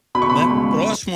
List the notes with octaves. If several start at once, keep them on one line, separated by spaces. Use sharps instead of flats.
B2 B5
C#6
B5
C#2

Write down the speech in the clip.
né, próximo